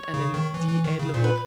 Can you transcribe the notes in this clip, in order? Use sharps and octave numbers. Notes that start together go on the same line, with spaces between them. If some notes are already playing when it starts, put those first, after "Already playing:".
Already playing: C#5
C#3
D#3
E3
E3
D#3
C#3
A#2 C5
B4